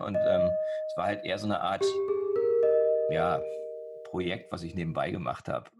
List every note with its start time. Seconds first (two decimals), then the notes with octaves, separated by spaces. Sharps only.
0.14 D#5
1.81 G4
2.08 G#4
2.36 A#4
2.63 D#5